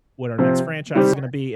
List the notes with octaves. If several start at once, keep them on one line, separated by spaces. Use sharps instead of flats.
C3 F3 C4
D#3 G3 C4 G4